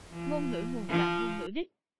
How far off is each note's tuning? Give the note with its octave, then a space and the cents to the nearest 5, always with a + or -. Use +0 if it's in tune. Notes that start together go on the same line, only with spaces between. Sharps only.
F3 -45
F3 -20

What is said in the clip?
ngôn ngữ nguồn và ngôn ngữ đích,